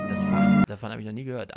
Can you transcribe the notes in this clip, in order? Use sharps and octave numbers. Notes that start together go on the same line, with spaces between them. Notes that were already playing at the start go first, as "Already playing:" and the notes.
Already playing: F#2 D3 G3 A#3 D#5
F5